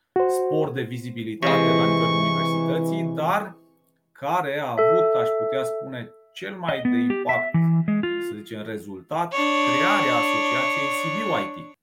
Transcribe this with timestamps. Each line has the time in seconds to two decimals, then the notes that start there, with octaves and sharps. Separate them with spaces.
0.16 F#4 C5
1.43 C3 E3 G#3 C#6
4.78 A4 E5
6.69 D#5
6.85 B3
7.10 G4
7.29 E5
7.54 E3
7.88 G#3
8.03 F4
9.32 D4 C#5